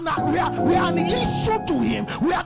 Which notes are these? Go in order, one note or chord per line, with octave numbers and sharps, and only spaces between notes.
A#1 F#5
G#2 F3 C4 F5
G#1 G#5
F#5
G#5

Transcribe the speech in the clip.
an, we are we are an issue to him. We are